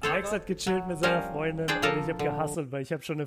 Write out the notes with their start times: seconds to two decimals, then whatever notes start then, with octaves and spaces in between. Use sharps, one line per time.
0.03 A4 C5 C#5
0.67 F#3
1.03 F3 G3 C#4 A#4 C5 F5
1.68 D4 G#4 C5 D5 G5
1.82 F3 F4 A4 A#4 A5
2.19 D3